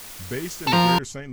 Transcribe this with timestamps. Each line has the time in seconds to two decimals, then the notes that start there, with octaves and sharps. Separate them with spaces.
0.67 A4
0.73 F3 A#4